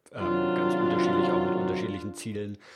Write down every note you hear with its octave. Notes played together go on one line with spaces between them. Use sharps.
C3 D#3 F#3 D4 F4